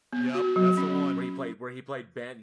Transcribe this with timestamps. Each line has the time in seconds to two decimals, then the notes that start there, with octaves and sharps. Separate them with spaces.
0.13 B3
0.34 F#4
0.56 F#3
0.77 C#4